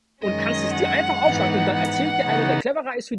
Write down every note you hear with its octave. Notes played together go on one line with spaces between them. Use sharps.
F#2 D#3 G#3 C#4 D#5
F#5
G#2 E3 B3 D#4
F#5
C#3 E3 B3 D#4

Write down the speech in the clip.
und kannst es dir einfach aufschlagen und dann erzählt dir einer, der cleverer ist wie